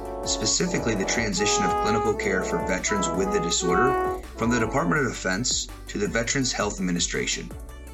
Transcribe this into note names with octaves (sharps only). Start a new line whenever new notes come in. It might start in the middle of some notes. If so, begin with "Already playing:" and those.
Already playing: C#2 C#3 F#3 A3
C#4
F#2 E3 G#3 B3 D4
D4
B2 G#3 B3 G#4
C#2 B2 A3
D4
C#2 B2 G#3 B3 E4
G#4
E2 C#3 E3 F#4
E2 C#3 E3 A3 E4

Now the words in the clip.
specifically the transition of clinical care for veterans with the disorder from the Department of Defense to the Veterans Health Administration.